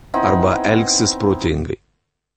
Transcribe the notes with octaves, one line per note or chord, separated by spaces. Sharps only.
B3 C4 D#4 E4